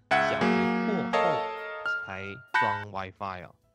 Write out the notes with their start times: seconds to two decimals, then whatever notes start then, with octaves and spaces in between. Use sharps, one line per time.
0.11 C#2 E5 F#5 G#6
0.41 F#3 A#3 G#4
1.13 A4 A#4 C#5 D#5 F5 A5
1.86 F6
2.54 A5 B5 F#6 G6 A#6 C#7